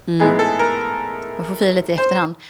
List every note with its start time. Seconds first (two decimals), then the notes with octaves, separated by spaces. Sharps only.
0.20 A2 E3 G#3 B3 D#4 G#4
0.39 A4
0.59 A#4
1.98 C5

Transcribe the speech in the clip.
Mm. Man får fira lite i efterhand.